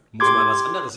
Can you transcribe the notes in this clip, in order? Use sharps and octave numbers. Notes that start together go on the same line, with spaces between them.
G4 C6 D6 G#6